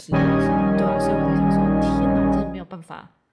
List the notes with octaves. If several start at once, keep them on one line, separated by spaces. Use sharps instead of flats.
A#1 D#3 G3 C#4 D#5 G#5